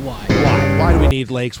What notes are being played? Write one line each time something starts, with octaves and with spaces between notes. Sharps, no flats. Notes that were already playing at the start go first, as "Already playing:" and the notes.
G#2 B2
G2 C#3
C#2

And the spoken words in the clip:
why? why why do we need lakes?